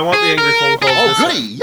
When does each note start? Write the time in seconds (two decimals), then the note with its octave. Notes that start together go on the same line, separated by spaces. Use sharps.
0.13 G#4
0.38 A#4
0.82 G#4
0.87 A4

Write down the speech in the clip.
want the angry phone calls. Oh, this goody!